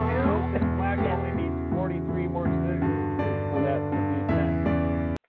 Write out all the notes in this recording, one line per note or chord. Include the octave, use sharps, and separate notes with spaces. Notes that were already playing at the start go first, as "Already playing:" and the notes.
Already playing: E2 B2 A4
E2 B2
E2 B2
E2 B2 G4
E2 C#3 E3 F#4
E2 C#3 E3 F#4
E2 C#3 E3 E4
E2 C#3 E3 F#4
G2 D3 F#4
G2 D3 D5
G2 D3 D5
G2 D3
E2 C#3 E3 E5
E2 C#3 E3 D5